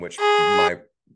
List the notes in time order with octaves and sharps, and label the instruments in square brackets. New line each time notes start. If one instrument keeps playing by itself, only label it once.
[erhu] G#4